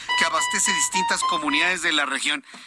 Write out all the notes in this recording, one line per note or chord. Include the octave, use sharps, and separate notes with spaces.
B5
B5
B5
A#5
C6
B5